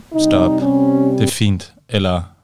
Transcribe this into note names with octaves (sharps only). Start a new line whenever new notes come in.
C3 G3 D#4
C#4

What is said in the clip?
stop, det er fint, eller